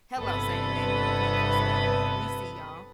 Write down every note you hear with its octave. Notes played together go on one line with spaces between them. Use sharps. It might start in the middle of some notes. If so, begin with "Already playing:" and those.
G1 C3 A4 B4 D#6